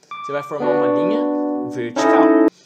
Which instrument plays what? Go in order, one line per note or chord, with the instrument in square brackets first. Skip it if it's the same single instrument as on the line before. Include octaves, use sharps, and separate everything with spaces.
[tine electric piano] D6
B3 D4 F#4
C#4 D#4 E4 A4 D#5